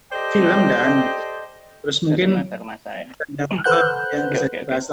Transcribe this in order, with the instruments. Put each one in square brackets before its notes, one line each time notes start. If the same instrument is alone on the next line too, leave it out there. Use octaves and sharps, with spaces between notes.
[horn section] G4 A4 C5 D5 D#5 G5
[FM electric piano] A4 B4 C5 F#5 F#6 G6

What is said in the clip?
film dan gitu. Terus mungkin masa-masa ya. yang bisa okay, dibahas okay.